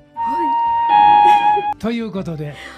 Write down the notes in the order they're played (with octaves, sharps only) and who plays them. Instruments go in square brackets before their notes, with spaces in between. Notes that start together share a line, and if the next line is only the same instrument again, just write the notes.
[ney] A#5
[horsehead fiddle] G#5